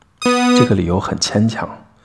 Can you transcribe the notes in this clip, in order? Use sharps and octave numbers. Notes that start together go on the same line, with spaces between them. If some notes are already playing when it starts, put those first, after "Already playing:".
B3 D#6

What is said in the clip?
这个理由很牵强，